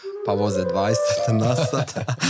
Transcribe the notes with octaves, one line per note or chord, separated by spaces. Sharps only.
G4
G#4
A4
B4
C#5
C5
B4
C5
D5
F5
E5
F5
B4
D#5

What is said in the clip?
pa voze 20 na sat,